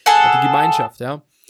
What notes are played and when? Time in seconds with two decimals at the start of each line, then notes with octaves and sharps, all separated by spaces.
0.06 G#4 A4 F#5